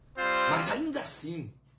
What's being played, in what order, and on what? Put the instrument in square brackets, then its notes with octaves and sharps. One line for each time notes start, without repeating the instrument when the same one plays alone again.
[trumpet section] G3 C4 F4 C5